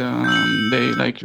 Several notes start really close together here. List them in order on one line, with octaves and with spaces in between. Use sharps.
G6 E6 F#7 C#7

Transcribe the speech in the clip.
um, they like